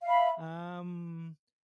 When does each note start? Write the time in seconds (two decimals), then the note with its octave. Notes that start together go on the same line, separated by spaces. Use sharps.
0.02 F5
0.05 E5
0.08 B5